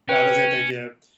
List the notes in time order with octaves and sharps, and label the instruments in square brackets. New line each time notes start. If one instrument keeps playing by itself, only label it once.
[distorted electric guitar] C#4 [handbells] B4 G5